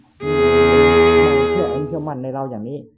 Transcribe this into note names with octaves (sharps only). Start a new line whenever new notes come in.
E2 G#4